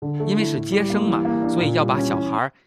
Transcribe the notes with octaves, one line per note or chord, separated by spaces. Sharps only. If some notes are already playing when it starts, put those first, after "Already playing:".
D3
A3
E4
A2
G3
A#3
E3
A#3
D4
A#2
G3
C#4
E3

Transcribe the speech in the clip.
因为是接生嘛，所以要把小孩